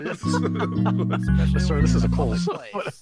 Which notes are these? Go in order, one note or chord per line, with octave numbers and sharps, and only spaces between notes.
G#2 F3 B3 D#4 C#6
A#2 F#3 A#3 D#4
G#6
C#2 C#3 F#3 F#6
G#6
B6
B1 A#2 F3 B3 A#6
F3 F6